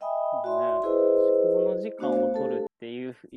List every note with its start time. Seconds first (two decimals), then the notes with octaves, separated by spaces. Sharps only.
0.01 D#5 E5 G5 G#5 B5 D#6
0.44 F#4 D5 E5 C6
0.83 E4 G#4 B4 C5 D#5
1.99 A3 B3 D4 F#4 C5 F5
2.34 G4 A4 A5